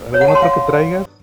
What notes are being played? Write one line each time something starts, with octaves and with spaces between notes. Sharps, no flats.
C#5
F#5
A5
C6
F5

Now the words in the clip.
¿Algún otro que traigas?